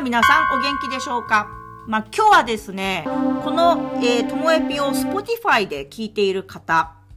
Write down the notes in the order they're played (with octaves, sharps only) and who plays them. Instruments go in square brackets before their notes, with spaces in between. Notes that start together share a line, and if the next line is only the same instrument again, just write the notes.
[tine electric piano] C6 C#6 F#6 G6
[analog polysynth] C4 D4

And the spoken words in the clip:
皆さんお元気でしょうか？まあ、今日はですね、この、えー、ともエピを Spotify で聞いている方